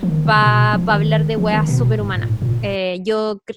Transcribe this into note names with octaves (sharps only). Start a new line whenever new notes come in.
F3
D#3
C#3
B2
F3
D#3
F3
D#3
B2
G#2
A#2
G#2
A#2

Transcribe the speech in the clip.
para hablar de weas superhumanas. Eh, yo